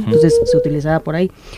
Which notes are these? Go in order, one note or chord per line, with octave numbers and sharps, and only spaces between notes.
A#4
A#4
B4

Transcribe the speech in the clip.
Entonces se utilizaba por ahí.